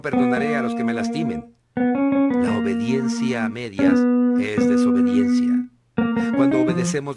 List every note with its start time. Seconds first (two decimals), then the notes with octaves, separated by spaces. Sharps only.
0.13 B3
0.37 A#3
1.77 B3
1.95 C#4
2.12 C#4
2.30 B3
2.48 A#3
3.79 C#4
3.88 B3
4.58 B3
5.98 A#3
6.16 A#3
6.33 C#4
6.51 D#4
6.68 F3